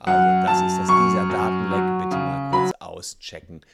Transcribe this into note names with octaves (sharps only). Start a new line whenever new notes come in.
F#2 F#5
F#2 A5
F#2 C#6
F#2
F#3
C#3
F#3 B5